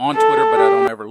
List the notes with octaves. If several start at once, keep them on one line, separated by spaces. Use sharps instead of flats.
A4
G4